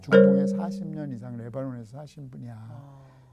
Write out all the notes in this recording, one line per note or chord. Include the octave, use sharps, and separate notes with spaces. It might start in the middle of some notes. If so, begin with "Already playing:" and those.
G3 A#4 C5 C#5